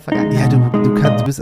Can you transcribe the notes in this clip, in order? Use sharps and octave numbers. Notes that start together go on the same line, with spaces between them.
G#3 D#4
B2
G#3 D#4
A#2 D#5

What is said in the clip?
Vergangenheit. Ja, du, du, kannst, du bist